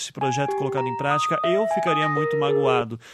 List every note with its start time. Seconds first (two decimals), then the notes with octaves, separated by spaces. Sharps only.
0.21 G#5
0.48 G4
0.77 A#5
1.11 D#6
1.44 E5
1.71 G#5
1.87 D#6
2.02 A#6
2.17 A#4
2.33 A#4
2.48 G#4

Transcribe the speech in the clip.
esse projeto colocado em prática, eu ficaria muito magoado.